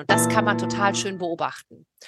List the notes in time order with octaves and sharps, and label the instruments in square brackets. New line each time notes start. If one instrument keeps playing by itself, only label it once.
[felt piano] A#2 E3 A5 E6 A6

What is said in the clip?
Und das kann man total schön beobachten.